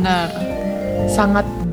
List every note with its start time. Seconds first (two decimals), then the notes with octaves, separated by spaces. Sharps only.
0.22 G3 D#5
0.34 D#5
0.44 D4 F4 D5
0.56 A#4
0.66 G3 D5
0.81 C5
0.89 D4 F4
0.95 F5
1.10 G#3 G#5
1.32 C4 F4 G#5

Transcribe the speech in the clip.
Benar. sangat